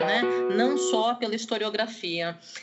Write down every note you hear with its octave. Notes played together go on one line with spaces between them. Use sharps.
B4 D#5 G5
F#4 B4